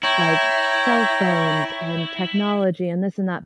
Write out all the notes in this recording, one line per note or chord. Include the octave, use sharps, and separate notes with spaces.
E4 C#5 G5 A#5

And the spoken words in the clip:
like cell phones and technology and this and that.